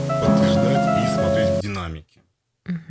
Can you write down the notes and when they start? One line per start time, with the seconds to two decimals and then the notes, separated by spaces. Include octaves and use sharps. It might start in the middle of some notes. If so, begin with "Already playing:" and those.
Already playing: E2 C#3 E3
0.09 E5
0.24 F2 E3 G#3 C#4 C#5
0.40 C#5
0.56 F5
0.75 F5
0.87 E5
1.03 E5
1.18 C#5